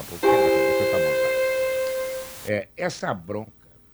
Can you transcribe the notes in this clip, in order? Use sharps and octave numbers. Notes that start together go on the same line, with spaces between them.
E4 G4 C5 G#5